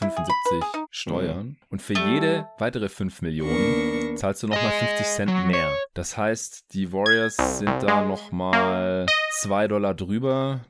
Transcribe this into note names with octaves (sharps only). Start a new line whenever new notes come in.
E4
G#4
B5
B4
G#4
D#4
G3 A3
D#2 B3 D4 A#4 C#6 A#6
G#4 D#5
F#3
C#5
G#6
C2
C2
G#3
A#3
D#5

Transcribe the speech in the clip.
Steuern. Mhm. Und für jede weitere 5 Millionen zahlst du nochmal 50 Cent mehr. Das heißt, die Warriors sind da nochmal 2 Dollar drüber.